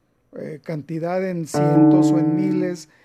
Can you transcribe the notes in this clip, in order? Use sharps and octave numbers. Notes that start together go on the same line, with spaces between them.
D3
D#4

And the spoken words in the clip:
eh, cantidad en cientos o en miles,